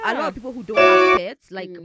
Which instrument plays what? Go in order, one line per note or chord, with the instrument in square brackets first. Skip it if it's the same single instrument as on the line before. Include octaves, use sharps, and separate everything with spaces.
[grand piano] E4 C#5 E7 [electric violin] F#4 D6